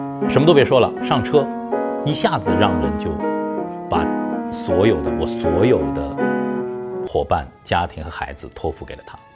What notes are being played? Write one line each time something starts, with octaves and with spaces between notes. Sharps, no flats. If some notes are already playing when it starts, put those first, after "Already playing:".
Already playing: C#3
G#3 B3
F#3
B3 F#4
A#3
C#4 G#4 B4 D#5
D#3
G#3 B3 D#4 A#4
G#3
D#4 A#4
F3
G#3 B3 D#4 G#4
A#3
C#4 F#4 C#5
A#2
F#3 C#4 G#4
C#3
G#3 B3 F#4 B4
B2
F#3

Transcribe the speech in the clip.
“什么都别说了，上车”，一下子让人就把所有的我所有的伙伴、家庭和孩子托付给了他，